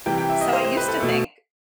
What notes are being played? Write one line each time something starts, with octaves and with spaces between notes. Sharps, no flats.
C3 E3 G3 G5
G5
E5
D#5
C5
C5
B4
A4
B2 A3 A4